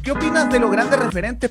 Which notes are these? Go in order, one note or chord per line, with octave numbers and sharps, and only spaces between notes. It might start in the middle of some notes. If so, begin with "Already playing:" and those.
G#3 B3 D4 G#4
D#3 G#3 C4 F4 G#4